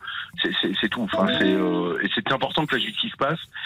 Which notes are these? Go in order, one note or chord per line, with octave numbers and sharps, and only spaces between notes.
E4
G#3
B3
D#3
D#4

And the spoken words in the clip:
c'est tout. Enfin, c'est euh, et c'est important que la justice passe